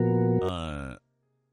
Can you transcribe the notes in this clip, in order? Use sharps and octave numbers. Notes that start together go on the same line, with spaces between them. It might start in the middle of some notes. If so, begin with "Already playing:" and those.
Already playing: A#2 F3 B3 F#4 A#4